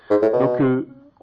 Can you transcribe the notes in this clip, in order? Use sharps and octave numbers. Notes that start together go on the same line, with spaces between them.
G#2
A2
B2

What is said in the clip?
Donc,